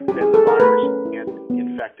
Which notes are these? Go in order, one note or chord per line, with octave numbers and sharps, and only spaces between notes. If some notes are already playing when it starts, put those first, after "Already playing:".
Already playing: C#4
G4
E4
G#4
G4 A4
A#4
A3 B4
C#4
E4
G4
B3